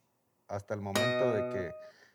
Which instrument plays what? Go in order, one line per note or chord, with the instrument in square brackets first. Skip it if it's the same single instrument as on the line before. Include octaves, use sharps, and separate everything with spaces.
[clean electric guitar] B2 [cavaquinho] D#5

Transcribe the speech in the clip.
hasta el momento de que,